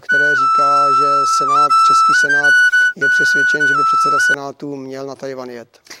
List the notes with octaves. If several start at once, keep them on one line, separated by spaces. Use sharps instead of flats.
F#6
E6
D6
E6
E6
F#6
G6
F#6
F#6
F#6
F#6
E6
F#6